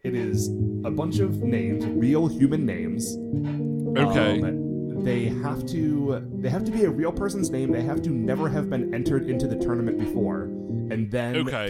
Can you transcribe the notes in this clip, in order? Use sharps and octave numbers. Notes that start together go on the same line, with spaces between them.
F#3
G#2
G#2
D#3
G#2
A#3
D#4
E3
A#3
G3
A#3
A#3
D3
A#3
A#3
D#4
D3
F#3
G3
B2
C4
B2
B2
G3
A3
E3
C4
E3
E3
E3
G3
G3
F4
E3
C4
F4
D#4
G3
G3
A#2